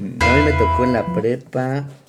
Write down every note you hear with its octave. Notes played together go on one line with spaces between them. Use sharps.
E2 E4 B4 F5
F3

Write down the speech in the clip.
A mí me tocó en la prepa.